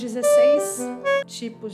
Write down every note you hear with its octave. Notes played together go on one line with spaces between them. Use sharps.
D5
G4
B3
C#5